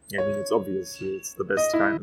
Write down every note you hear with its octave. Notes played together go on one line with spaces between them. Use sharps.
C#5
D#5
E4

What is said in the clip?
I mean, it's obvious. It's the best kind.